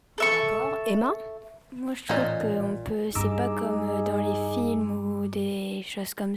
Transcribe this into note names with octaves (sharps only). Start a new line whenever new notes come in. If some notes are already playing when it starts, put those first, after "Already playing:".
A4 E5 C#6
A1 A#2 C#4 D#4
G2 D#4 G#4 A#5 D6 E6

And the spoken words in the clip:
D'accord. Emma Moi, je trouve qu'on peut, c'est pas comme dans les films ou des choses comme